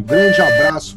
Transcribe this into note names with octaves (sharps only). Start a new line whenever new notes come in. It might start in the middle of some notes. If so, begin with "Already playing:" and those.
D5